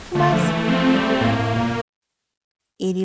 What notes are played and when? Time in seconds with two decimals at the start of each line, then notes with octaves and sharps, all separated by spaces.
0.15 D3 A3
0.33 F3
0.42 E3
0.68 F3 C4
0.95 G3
1.21 A2 A#3
1.39 A2
1.56 A#2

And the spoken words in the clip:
fumaça. Ele